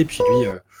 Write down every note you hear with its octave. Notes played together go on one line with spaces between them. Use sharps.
B4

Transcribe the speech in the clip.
Et puis lui,